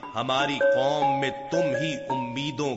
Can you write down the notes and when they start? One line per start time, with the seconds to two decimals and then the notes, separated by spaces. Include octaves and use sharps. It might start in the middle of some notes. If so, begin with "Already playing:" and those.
0.03 B5
0.40 D#4
0.61 C#5
1.02 G#5
1.54 C#5
1.74 D5
2.10 A#5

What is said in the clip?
ہماری قوم میں تم ہی امیدوں